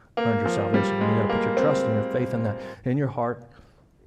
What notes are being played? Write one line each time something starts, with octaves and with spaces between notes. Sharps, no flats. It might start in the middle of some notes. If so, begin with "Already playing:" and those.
A#3
F3
G3
G#3
A#3
C4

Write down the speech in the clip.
earned your salvation. And you've got to put your trust and your faith in that in your heart.